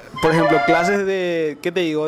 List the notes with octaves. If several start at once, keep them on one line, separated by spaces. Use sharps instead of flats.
C6
G#5
B5
D5
F5